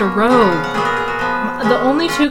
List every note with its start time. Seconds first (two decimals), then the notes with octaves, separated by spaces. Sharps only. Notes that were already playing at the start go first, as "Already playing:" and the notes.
Already playing: B2 A#3 C#4 C#5
0.30 C#3 F3 B3 F5
0.42 C#5
0.52 F5
0.64 F#5
0.74 A#2 F#3 B3 G#4
0.85 A#4
0.97 G#4
1.08 F#4
1.19 F3 B3
1.63 D#3 G#3 C#4
2.08 C#4 F4